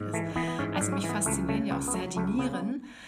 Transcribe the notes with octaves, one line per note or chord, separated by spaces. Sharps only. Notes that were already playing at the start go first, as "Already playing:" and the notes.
Already playing: G#2
E3 A3
E3 B3
B3
G#2 C#4
D4
G#2
C#4
E3
B3
C#2 A3
C#3 A3
C#2 B3
B3
F#3 A3
C#2 A3
C#3 B3
B3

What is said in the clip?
ist. Also mich faszinieren ja auch sehr die Nieren